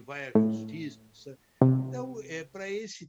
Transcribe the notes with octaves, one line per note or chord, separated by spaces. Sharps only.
A2
C3